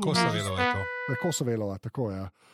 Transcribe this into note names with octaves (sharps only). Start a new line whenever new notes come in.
A#3 E5
D#5
E5
C#5
B3 B4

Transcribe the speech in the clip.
Ko so mi že- vedeli, je to. Kosovelova, tako je. Ja.